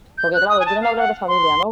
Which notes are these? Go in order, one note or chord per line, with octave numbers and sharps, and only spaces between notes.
G6
F#6
D#6
G#5
A5
F5
F#5
C6